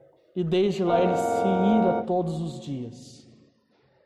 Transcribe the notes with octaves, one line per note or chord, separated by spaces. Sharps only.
F2 A2 A#3 A#4 F#5